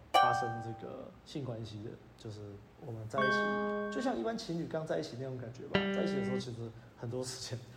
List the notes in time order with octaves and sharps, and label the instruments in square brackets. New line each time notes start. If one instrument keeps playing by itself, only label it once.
[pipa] D5 F#5 G5
[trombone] G#3 [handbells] C#6 G6
[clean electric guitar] G3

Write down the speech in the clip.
发生这个性关系的，就是我们在一起，就像一般情侣刚在一起那种感觉吧。在一起的时候，其实很多时间